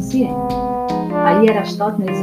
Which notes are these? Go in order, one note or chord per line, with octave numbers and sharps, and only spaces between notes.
B3
D4